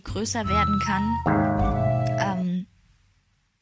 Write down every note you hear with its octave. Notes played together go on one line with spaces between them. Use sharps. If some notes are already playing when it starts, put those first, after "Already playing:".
G2 B3
E2 C3 E6
A#5
D#2 G#2 C#3 C#4 G4 E5
A1 G2 F#5 D6
B2 E5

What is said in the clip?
größer werden kann. Ähm